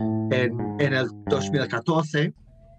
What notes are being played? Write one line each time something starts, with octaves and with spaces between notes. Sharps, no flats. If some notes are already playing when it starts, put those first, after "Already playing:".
Already playing: A2
G#2
G2